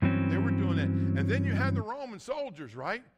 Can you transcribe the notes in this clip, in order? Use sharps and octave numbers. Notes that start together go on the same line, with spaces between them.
G2 E3 F#3 C4 C#4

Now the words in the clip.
They were doing that. And then you had the Roman soldiers, right?